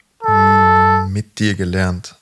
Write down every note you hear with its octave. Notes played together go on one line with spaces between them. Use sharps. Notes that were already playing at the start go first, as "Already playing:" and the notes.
A4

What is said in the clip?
mm, mit dir gelernt.